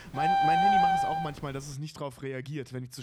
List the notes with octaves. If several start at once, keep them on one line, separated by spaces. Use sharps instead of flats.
G5